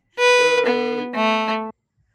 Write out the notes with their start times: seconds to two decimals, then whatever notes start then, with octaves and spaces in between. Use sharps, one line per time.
0.19 B4
0.66 B3
1.15 A3